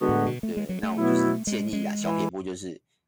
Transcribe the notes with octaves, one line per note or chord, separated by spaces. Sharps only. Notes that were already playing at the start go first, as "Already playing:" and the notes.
Already playing: D3 G#3 B3 F#4
A2
B2
A3
G#3
F#3
A3
B2 F#3 B3 E4
G#3
G#3
E3